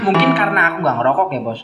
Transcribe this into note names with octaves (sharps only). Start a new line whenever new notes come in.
E3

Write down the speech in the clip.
mungkin karena aku nggak ngerokok ya bos.